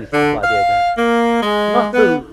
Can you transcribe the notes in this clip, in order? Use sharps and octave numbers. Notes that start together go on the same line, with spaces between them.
D3
F5
A#3
G#3
B3